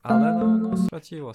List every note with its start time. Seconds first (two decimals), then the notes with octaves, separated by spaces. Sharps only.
0.10 A3 F5
0.41 A3
0.73 F#3